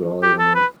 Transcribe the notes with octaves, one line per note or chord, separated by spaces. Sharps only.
G4
A4
B4